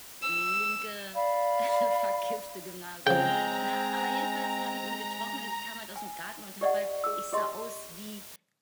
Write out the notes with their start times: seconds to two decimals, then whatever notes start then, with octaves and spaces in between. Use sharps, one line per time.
0.22 E6
1.14 D5 F5 B5
3.07 C#3 F3 G#3 C4 G5 A#5
5.96 G#5
6.61 G4 D5 D#5 F#5
7.04 G#4 E6
7.32 G4 G#4 D#5 C6